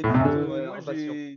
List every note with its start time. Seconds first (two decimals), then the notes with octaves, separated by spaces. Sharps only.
0.04 A2
0.09 B2
0.14 C3
0.20 F#2
0.25 D3